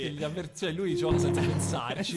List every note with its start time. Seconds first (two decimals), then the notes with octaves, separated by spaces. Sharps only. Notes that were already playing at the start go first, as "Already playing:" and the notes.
0.88 F4
1.11 G2 C#3 F3